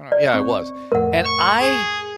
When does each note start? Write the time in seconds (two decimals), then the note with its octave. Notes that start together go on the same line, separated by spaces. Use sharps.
0.12 D5
0.32 G1 C4 C#6
0.92 F2 A2 A3 A#4 F#5
1.25 C#6
1.61 G#4